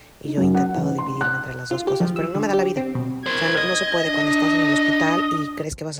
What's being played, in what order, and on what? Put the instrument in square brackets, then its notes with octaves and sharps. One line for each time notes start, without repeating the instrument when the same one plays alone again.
[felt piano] D#4
F#2
F#5
A1
C6
F#6
[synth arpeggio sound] F4
G4
F3
E6
D3
G4
C4
B2
[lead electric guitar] A#4 C5 [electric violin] G#6
[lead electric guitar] D#5
[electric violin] D4 A#6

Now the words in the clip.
y yo he intentado dividirme entre las dos cosas, pero no me da la vida. O sea, no, no, se puede cuando estás en el hospital y crees que vas